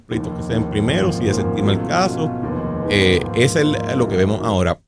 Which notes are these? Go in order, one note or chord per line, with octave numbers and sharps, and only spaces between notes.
F1 D#2 D#3
F1 D#2 D#3
G#1 G#2 F3 A#3 C#4
G#1 G#2 F3 A#3 C#4
B2 F#3 A3 C#4 F4
B2 F#3 A3 C#4 F4
F1 D#2 D#3 G#3 B3
F1 D#2 D#3 G#3 B3
G#2 F3 A#3
G#2 F3 A#3
G#1 F#2 D#3 F#3
D#3 F#3